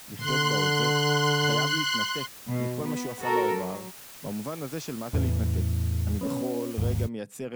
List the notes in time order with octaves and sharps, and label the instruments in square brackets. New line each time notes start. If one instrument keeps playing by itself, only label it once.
[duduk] D3 [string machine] C6 F#6
[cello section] B2
B3
F#4 A4 A#4
F#3
[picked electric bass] E2 A2 E3
B3 C#4
A1 D#2 G#2